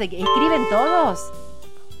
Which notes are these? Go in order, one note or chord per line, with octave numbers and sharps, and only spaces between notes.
G4 A4 D5 C6
D5 C6 E6